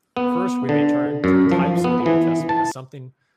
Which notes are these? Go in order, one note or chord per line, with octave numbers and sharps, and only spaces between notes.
B3
D3
F#2
F3
B3
E3
A5